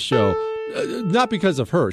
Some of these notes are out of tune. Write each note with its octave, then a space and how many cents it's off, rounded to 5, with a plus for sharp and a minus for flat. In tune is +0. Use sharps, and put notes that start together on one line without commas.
A4 +0